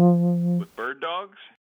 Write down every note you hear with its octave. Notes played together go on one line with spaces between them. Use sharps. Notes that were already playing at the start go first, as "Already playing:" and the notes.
Already playing: F3